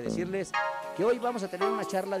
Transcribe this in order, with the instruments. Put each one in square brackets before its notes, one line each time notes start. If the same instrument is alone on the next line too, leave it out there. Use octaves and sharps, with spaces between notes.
[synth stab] A1
C#5 D#5 G#5 A#5 C6 F6
E4 G4 E5 C#6